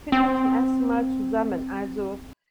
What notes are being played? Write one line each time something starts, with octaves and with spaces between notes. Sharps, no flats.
C4